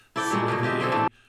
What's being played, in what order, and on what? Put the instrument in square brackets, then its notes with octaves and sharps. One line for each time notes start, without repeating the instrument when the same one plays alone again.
[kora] E4 A4 D5 G5
G2 A#2 G#3 F#4
B2 D3 G#4 D#5
F4 G4 D#5 E5
D3 C4 G#4 A4
A2 E3 A3 D4